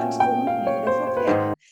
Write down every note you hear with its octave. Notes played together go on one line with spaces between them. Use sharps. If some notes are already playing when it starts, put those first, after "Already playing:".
Already playing: A#2 F#3 A3 C#4 G5 G#5
G5
F5
C#5
C5
C5
B4
G#2 D#3 G#3 C5